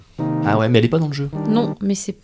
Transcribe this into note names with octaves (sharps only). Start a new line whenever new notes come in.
C3 D#3 A#3 D#4
D#3 G3 D4